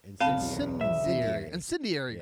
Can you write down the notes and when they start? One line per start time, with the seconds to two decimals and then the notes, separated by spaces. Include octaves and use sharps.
0.20 B1 E2 C4 F5 A5 B5
0.81 E5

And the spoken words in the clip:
Incendiary. incendiary incendiary Yeah.